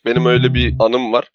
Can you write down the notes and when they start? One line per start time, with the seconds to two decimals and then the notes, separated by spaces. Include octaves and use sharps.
0.16 E3
0.36 C3
0.56 D2